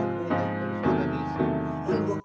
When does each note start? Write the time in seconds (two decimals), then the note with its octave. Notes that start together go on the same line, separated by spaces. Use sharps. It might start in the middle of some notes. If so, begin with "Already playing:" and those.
Already playing: G#2 F3 G#3 C4 F4
0.30 G#2 F3 G#3 C4 F4
0.83 E2 C3 D#3 F#3 A3
1.36 E2 C3 D#3 F#3 A3
1.88 G#2 D#3 F#3